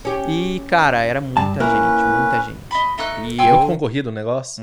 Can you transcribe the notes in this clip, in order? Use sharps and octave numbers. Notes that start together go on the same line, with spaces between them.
C#4 G4
G2 A5
A#3 C#4 E4 B4
D#5 B5
A3 D#4 E6 F#6
G5 G#5 C6 E6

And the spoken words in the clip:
e, cara, era muita gente, muita gente. E Muito eu. concorrido o negócio?